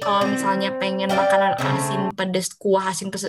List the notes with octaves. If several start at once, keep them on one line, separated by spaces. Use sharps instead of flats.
D5
C4
D5 D#5 F5 G5
C#3 A3 C4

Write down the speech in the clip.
kalau misalnya pengen makanan asin pedes, kuah asin